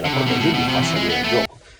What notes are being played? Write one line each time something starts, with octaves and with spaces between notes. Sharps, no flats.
D3
C3
B2
A2
B2
C3
E3
G#3
B3
A3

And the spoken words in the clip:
la protegge e mi fa salire il gioco.